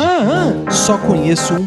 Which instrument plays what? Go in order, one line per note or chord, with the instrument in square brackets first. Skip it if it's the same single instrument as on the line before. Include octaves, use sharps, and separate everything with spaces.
[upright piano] D3
[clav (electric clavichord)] D#2 [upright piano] D#3
[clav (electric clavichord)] D3 G#3 C4 [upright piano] G3
[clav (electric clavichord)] D#2 [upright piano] B3
[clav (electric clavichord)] D3 G#3 C4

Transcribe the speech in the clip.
Aham. Só conheço um